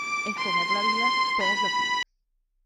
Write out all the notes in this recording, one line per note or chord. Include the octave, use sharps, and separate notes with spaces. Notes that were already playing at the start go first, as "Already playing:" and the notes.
Already playing: D6
C6
B5